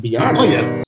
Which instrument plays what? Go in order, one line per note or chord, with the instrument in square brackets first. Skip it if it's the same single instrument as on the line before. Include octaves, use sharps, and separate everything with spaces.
[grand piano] G#2 B2 [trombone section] D#3 G3 B3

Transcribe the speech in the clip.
be honest. Oh, yes.